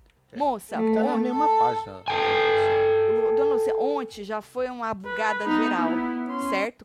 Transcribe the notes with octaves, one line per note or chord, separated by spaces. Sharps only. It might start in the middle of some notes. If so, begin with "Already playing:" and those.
A3
A4
A4 G5 G#5
B4
B3 D#4
B3 E4
C#4 C6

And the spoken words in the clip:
Moça, Tem que tá na mesma página, dona Luciana. o Lu- dona Lucia, ontem já foi uma bugada geral. Certo?